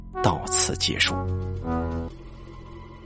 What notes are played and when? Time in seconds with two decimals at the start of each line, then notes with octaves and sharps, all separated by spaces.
0.15 F#4
0.45 F#4
1.04 F#2 C#4
1.63 E2 B3